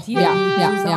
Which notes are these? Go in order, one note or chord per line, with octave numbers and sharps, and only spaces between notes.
G4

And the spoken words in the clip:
auch. Hier, Ja, die ja, Susanne.